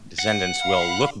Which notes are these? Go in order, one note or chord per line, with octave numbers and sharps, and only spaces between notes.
F#5
F5 B5